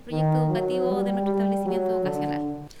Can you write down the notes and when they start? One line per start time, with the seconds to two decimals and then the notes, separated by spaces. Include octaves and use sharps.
0.11 D#3
0.49 F#3
0.89 G3
1.26 G3
1.65 F#3
2.04 D3